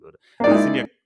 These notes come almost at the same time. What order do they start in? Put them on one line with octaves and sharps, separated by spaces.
A#3 D5 D#4 G#3 E4